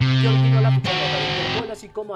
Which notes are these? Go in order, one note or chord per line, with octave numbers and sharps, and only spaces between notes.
C3
C4 F#4